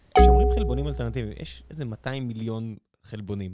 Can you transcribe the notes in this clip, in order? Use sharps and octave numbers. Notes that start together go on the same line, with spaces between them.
B1 G#4 F#5